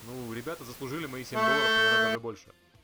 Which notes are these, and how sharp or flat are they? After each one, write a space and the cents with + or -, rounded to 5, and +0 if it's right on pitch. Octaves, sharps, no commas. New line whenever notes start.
A3 +15